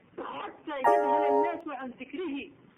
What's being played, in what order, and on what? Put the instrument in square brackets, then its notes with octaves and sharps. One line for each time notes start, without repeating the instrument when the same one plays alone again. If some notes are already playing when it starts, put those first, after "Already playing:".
[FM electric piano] G#4 D5 F5 G#5 A#5